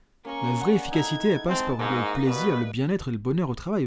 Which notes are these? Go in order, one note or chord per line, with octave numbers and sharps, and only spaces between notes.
A#3 C#4 G#4 A#4 C#6
D5 F#5
D#4 E4 A4 G#6
G#3 C4 A5
G#2 A#3 D#4
B2 G3 B4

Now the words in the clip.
La vraie efficacité, elle passe par le plaisir, le bien-être et le bonheur au travail